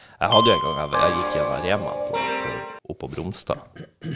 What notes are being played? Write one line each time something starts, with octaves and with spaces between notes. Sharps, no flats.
C6
G2 A#2 C5 D5 G#5
G3 A3 C4 A#4